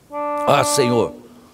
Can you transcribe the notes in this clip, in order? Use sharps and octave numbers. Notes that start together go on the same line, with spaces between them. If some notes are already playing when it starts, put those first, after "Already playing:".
D4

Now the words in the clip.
Ah, Senhor,